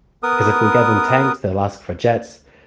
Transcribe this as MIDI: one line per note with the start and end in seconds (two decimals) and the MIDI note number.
0.23 1.32 59
0.23 1.32 70
0.23 1.32 71
0.23 1.32 87